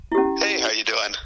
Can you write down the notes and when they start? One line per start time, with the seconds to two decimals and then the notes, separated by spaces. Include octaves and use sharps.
0.12 E4
0.15 G4
0.18 C#4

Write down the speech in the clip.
Hey, how you doing?